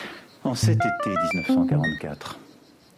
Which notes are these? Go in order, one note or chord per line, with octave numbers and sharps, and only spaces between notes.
A2
F5
D5
E5
D7
C4
D3
A#6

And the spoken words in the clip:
En cet été 1944,